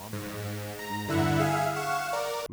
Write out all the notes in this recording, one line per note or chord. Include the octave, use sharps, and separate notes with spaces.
G#2
A#5
G2 D3 E4 E5 F#5
G#4 E5 F5 G#5
F5 F#5 C#6 E7
A#4 D5